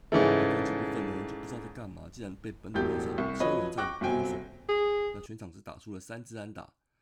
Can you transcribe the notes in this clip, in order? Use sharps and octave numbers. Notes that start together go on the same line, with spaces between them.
G#2 C#3 E3 A3
E1 A1 F#3 G4 G6
C2 C#6
F3 F#3 B4 C#5 D#5
G5 C#6 D6 F#6 A#6
G1 C3 F#3 C4 G5 G#5
G#4